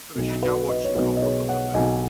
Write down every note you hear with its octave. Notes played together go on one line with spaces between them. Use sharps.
B1 B2
F#4 B4
B4 D#5
C#5
B1 B2 F#4 B4
D#5
G#4 C#5
C#5 F#5
B1 B2 D#5 G#5